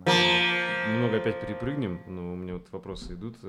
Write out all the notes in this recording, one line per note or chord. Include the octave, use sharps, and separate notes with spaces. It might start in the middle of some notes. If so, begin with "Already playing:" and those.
F3 A#3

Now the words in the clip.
Вот. Немного опять перепрыгнем, но у меня вот вопросы идут.